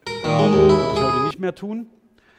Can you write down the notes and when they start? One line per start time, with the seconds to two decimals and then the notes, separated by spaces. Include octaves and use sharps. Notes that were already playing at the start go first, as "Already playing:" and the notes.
0.07 A#4
0.24 D#3
0.39 G#3
0.53 D#2
0.69 E4
0.96 G#4